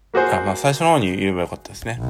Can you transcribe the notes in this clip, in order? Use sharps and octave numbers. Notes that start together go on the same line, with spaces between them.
A#3 F#4 G#4 C5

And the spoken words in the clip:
あ、まあ最初の方に言えばよかったですね。